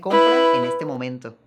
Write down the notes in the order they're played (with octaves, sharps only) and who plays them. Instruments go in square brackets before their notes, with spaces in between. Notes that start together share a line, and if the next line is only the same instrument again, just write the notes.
[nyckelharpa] E4 B4